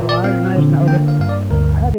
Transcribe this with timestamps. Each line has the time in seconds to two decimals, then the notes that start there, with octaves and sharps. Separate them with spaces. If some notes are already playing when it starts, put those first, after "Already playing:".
Already playing: A#2 A#3
0.09 D5
0.24 C4 F5
0.56 D3
0.87 A#3 G5
1.08 F5
1.19 G2 F5
1.29 D5
1.50 D2 A#4